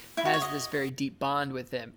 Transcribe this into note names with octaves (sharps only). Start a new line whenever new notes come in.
E4
F#4
C#5
D#5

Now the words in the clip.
has this very deep bond with him.